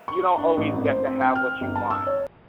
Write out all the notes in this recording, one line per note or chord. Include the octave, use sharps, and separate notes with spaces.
C#6
D4
A1
G#1
C5
C4
G5
F6
G1
A5
E6
C#5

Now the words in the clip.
You don't always get to have what you want.